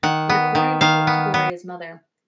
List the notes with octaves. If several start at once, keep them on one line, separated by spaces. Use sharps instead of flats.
D#3 F#5
B3
D#3
D#3 F5
B3
B3